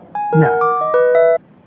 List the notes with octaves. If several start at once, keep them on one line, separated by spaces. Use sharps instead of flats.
G#5
A#4
F#5
D6
D#5
B4
E5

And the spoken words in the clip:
نعم